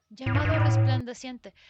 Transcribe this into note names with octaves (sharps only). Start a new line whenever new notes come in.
A2
G2
G2
A2